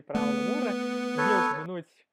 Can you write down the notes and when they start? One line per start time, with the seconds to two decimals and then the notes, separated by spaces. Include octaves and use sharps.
0.15 A3 B3
1.18 A4 B4 C#5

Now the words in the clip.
про Алана Мура, не упомянуть